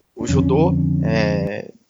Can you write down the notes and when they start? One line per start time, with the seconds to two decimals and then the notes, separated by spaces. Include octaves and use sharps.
0.21 D4
0.29 F2 D3 C#4